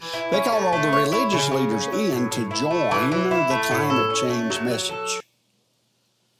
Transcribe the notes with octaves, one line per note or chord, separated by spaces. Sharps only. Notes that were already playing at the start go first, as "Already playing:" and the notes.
Already playing: E3
E4
C#4
A3
A3
C#5
E4
C#3
C#3
C#4
F#3
A2
A2
E4
A3
E3
E3
E4
A3
A2
A4
C#4
A3
F#3
F#3
A4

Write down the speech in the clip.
they called all the religious leaders in to join the climate change message.